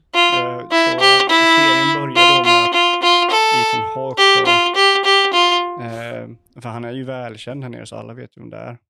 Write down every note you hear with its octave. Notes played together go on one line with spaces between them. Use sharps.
F4
E4
G4
E4
F4
F4
F4
F4
A4
G4
F4
G4
G4
F4